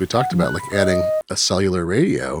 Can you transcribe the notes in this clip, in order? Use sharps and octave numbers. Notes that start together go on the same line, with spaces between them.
F#5
F3
F#6
B5
D#5
D#5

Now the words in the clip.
we talked about, like adding a cellular radio.